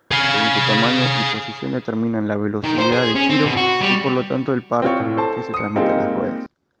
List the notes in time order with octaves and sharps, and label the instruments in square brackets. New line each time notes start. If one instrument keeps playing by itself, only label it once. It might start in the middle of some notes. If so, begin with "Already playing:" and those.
[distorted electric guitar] G#4 F5
D#3
C5
G#4
C#4
C4
B2
F#4
G3
[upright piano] C4 F4 C#5
A2
A4 C5 A5
D#6 C#7
G3 G#3 A#3 C4 D#4 F4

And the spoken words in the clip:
Según su tamaño y posición determinan la velocidad de giro y por lo tanto el par que se transmite a las ruedas.